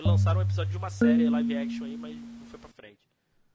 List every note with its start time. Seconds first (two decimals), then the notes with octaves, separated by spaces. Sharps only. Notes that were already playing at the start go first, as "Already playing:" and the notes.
0.05 G2
1.01 A#3